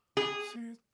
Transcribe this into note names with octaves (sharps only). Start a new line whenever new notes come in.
G#4